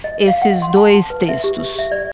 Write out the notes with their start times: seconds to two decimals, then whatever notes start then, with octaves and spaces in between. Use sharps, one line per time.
0.04 D#5
0.28 F5
0.42 F#5
0.62 C6
0.77 A5
1.10 B4
1.29 E5
1.44 G4
1.79 E5
1.92 D5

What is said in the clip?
esses dois textos?